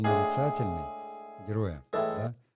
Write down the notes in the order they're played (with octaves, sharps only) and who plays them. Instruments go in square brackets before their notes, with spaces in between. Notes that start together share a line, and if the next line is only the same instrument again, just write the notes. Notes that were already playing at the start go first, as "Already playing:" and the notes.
[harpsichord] A2 G#3 D4 F4 [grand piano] G#4
[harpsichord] A2 E3 G#3 [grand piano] A4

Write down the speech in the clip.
нарицательной, героя, да,